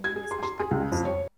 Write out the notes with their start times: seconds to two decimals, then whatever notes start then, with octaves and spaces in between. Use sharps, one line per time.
0.04 G#6
0.16 G#4
0.31 C6
0.43 C6
0.60 G#4
0.71 C#2
0.92 F2
1.05 C#5